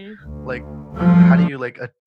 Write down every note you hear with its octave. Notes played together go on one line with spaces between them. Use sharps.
D2
F#2 F3 G3 A3